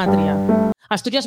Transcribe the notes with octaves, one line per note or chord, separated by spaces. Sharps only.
G2 G3
A3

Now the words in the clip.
Matria. Asturias